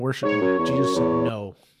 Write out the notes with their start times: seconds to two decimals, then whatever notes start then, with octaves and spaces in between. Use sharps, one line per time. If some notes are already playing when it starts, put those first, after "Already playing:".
0.23 G#2 C#5
0.41 F#2
0.59 E2
0.78 F#2
0.96 E2